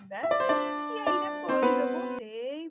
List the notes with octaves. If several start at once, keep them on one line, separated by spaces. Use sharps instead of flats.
E5
D5
C5
D4 D5
D4 D5
C4 C5
B3 B4